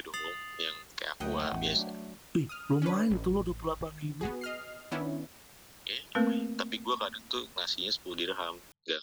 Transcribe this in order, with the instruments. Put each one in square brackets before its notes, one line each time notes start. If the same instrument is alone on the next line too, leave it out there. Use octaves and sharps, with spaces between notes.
[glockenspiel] D#6 A6 C7 F7 F#7
[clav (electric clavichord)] D2 F#3 A#3 [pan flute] A3 [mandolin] D#5 F#5 G5
[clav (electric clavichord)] A1 E2
F#3 D4
[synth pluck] D#6 F6
C#4 D4 B4
A1
B3 F#4 G#4
D#5 F6 C7
D#3 B3 C#4 D4 E4
[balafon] A3 A#3 C4 A#4 B4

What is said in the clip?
dong yang kayak aqua biasa Ih, lumayan itu loh 28 ribu. Eh lumayan tapi gua kadang tuh ngasihnya 10 dirham gak